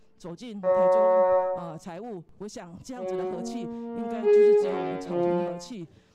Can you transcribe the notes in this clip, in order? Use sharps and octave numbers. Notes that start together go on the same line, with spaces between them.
F#3
F#3
A#3
G#4
F#2
F3